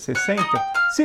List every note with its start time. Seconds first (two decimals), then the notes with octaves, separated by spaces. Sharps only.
0.15 C#5 F#5 F#6
0.37 D#4 D#5 D#6
0.55 G5
0.74 F5 F6